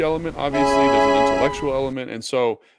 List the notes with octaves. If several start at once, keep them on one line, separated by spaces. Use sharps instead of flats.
C#4 G#4 E5 G#5 B5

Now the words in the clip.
element obviously, there's an intellectual element and so